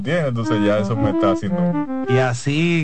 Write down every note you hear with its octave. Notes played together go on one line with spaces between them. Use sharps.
D#4
G3
C#4
E4
F3
D4
C4
G4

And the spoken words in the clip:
tiene, entonces ya eso me está haciendo un... Y así,